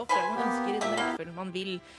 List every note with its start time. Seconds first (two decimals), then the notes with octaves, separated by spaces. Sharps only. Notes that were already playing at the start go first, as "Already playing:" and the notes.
0.09 B4 C5 G#5
0.35 A#3 B3 G4
0.81 A#2 A#3 G4 E5
0.97 A#3 B3 E4 G4